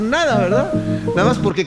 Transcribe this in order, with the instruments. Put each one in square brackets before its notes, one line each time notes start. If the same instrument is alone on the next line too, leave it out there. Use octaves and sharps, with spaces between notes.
[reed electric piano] C3 G3 A#3 F5
D#5
A2 F3 A3 D#4
A#4
F2 D3 F3 A#3 D#4 C5